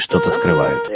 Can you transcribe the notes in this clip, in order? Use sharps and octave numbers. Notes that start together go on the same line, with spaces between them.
A#4